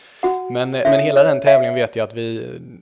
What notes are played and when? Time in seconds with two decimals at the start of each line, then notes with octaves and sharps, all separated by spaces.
0.23 F#4 F#5
0.85 C#4 E4 A4 C#5 E5
1.16 C#5
1.47 E5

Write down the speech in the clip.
men, men hela den tävlingen vet jag att vi,